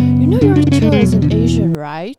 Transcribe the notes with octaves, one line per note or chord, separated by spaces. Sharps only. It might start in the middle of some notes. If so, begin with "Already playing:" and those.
Already playing: F#2 C#3 B3
F#2 C#3 D4
D4
D4
C#4
A3
G#3
E2 B2 F#3
F#3
D3
E3